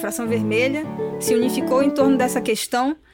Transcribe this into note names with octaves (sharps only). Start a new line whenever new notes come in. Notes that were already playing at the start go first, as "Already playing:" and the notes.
Already playing: E4
A2 E3
D2 D3 F#3 D4
A4
B4
A4
D2 D3 F#3 F#4
E4
D4
D2 D3 F#3 A4
B4